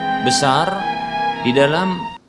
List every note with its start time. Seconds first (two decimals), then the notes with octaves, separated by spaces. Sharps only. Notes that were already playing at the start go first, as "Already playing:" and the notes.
Already playing: E3 G#3 C4 G5
0.77 C3 E3 A#3 E4 G#5
1.09 G#5
1.40 A#5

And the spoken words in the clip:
besar di dalam